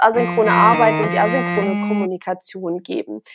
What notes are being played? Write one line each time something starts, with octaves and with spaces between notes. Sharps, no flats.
F3
F3
D#3
F3
G#3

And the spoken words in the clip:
asynchrone Arbeiten und die asynchrone Kommunikation geben.